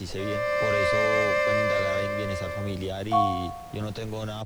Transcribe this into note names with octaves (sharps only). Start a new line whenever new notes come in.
C5 D5
F5 F#5 C#6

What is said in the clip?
hice bien. Por eso pueden indagar en bienestar familiar y yo no tengo nada